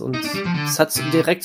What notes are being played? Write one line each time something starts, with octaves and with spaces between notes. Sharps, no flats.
D#4
D4
G3
F3
D3
C3